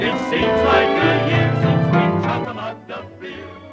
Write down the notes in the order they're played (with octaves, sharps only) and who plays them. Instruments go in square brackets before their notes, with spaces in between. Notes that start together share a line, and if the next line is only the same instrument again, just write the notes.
[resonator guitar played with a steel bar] C4
A3
G4
[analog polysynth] A#2 D3 [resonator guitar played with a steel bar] E4
[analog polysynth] A#2 D3 [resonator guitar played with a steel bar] C4
[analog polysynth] C3 E3 [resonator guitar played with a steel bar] A3
[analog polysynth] E3 G3 [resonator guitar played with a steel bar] F3
[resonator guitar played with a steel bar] A#2